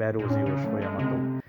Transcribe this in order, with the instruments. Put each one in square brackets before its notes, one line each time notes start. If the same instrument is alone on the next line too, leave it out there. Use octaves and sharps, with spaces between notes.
[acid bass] A#2
[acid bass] A2 [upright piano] C#4
[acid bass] C#3
[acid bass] F#3 [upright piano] A3
[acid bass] G#3
[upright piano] C3 [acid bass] G#3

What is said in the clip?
eróziós folyamatok